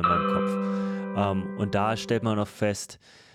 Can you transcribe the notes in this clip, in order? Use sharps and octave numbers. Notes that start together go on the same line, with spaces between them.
G3 B4 C5 D6 E6